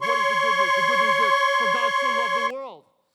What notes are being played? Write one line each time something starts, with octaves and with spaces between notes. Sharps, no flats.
C#5 C6 C#6